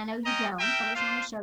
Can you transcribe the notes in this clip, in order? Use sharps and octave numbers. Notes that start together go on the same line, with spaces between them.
C#4 D#5 G5 A#5
A#4 E5 G5
D4 F4 C5 F5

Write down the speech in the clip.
I know you don't, but I just want to show